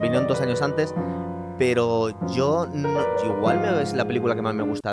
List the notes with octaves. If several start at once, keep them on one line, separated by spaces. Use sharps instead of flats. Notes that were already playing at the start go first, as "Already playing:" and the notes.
Already playing: F#2 D#3 F#3 D#5
D5
B4
F#2 F3
F#2 F3
A#4
D5
B4
D5
B4
G#2 F3 F4
D4